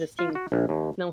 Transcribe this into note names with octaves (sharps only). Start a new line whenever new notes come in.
F4
F#4
A#1
D#2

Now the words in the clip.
assim não